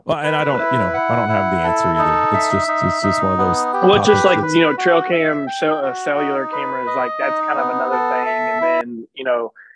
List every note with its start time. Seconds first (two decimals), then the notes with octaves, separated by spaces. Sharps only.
0.24 B4
0.59 E4
0.94 F#5
1.29 E4
1.64 A4
1.98 D#4
2.34 E5
2.68 D#4
3.03 D#4
3.38 B3
3.73 G4
4.08 B4
4.42 B4
4.77 F#4
5.12 E5
5.47 G5
5.82 F#4
6.18 D#4
6.52 B4
6.87 D#5
7.21 D#4
7.56 B3
7.92 A4
8.26 E5
8.61 E4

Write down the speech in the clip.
Well, and I don't, But- you know, I don't have the answer either. It's just, it's just one of those. Well, it's just like you know, trail cam, cell, uh, cellular cameras, like that's kind of another thing. And then you know,